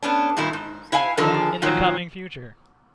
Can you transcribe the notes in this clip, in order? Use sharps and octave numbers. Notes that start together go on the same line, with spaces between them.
A3 B3 C#4 D4
G2 A#2 D#3 A3 E4
G#2
E4 E5 F5 G#5
D3 D#3 F3 D4 A4 A#4
A#2 D#3 F3 F#3